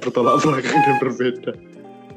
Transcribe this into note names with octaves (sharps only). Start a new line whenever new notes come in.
D6
G#5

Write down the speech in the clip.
bertolak belakang dan berbeda.